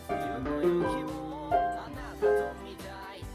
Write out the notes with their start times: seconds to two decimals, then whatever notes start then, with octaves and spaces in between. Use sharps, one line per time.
0.09 D#3 D#4 G4 D5 F5
0.21 D3
0.33 C3
0.45 D3
0.63 F3
0.80 D#3 G4 C5 G5 B5
1.51 G4 C5 F5
1.87 D3
2.22 G#4 C5 F5